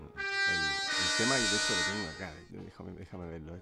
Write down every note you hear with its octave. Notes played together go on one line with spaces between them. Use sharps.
G4
D4 D#4 A#4 B4 D#5